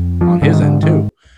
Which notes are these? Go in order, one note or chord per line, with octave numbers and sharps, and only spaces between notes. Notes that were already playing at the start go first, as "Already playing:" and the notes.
Already playing: F2
F3
G#2 D3
D#3
D3
D#3